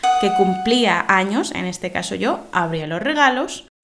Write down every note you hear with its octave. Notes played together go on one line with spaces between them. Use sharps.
F#5 D#6